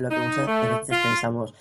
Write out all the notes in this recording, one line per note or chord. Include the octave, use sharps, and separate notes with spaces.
D#4
A3
F4